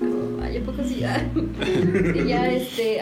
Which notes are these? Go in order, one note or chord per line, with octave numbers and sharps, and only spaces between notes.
B3 F4 G#4
A#2
A#1
G#3
B3
A#2
A#1
G#3
G#3 G#4
F#4
G#2 F4
F#4
G#1
F3
G#3 F4
F#4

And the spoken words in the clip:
como, ay, ¿a poco sí? y ya, este,